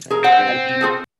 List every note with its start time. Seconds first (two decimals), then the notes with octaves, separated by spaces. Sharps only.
0.10 G#4 A#4
0.24 C4 C5 F#5
0.81 F4 G#4 A4